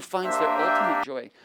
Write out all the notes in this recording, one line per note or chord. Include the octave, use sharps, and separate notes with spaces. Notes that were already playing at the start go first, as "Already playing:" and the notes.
A#3 D4 G4 C5 E5
E5 G5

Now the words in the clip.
finds their ultimate joy